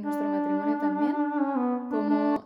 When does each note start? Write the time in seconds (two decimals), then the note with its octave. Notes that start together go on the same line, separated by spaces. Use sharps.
0.02 D4
1.40 C#4
1.57 B3
1.91 D4
2.09 D4